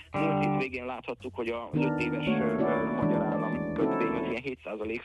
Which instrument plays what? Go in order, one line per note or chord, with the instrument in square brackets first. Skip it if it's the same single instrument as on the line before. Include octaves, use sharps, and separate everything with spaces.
[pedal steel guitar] D3 G3
[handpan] D#3 B3 D4 A#4
A3 A#3 F#4 C#5
C#4 E4 F#4 D5
E3 G#3 D4
D5
C4 C#4 D#4 E4 F#4 A4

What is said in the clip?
múlt hét végén láthattuk, hogy az 5 éves ö, magyar állam kötvény az ilyen 7%